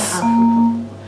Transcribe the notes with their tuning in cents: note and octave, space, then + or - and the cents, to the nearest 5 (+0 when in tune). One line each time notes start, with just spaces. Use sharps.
A#3 -10